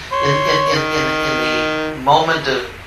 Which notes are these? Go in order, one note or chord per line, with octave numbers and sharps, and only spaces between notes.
C#5 C6
D#3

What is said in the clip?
in, in, in, in, in the moment of,